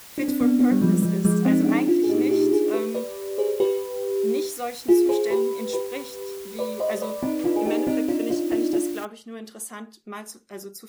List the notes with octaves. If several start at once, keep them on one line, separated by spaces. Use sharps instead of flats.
D4
C4
B3 D4
B3 D4
G3
F3 G#3
F3 G#3
F3 G#3
C4 D#4
D4
C4 D#4
D4 F4
G#4
D#4 G4
D#4 G4
F4 G#4
G4 B4
B4 D5
G#4 C5
G4 B4
F4 G#4
G#4 C5
G4 B4
G4 B4
B4 D5
C5 D#5
B4 D5
C4 D#4
D4 F4
G#4
D#4 G4
C4 D#4
D4 F4
D4 F4
D4 F4
D4 F4